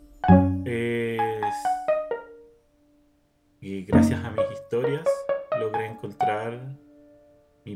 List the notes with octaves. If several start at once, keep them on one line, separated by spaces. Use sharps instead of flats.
F#5
F#2 F#3 C#4 G#5
G#5
G#5
F#5
D#5
A#4
F#2 C#3 A#3 D#4 A#4
C#5
A#4
C#5
C#5
D#5
G#5
F#5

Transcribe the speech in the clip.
es... Y gracias a mis historias logré encontrar mi